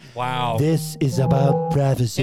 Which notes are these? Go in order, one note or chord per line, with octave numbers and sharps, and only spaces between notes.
D#3
F3
E3
D#3
E3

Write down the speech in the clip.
Wow. This is about prophecy.